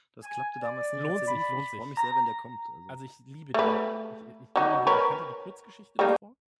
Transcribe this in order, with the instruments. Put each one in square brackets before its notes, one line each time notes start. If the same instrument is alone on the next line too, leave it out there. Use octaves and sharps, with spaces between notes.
[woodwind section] G#5
D5
B5
[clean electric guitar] A#5
[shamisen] A3 B4
F#3 D#4
A#4 B4 C#5
G3 A#3 D#4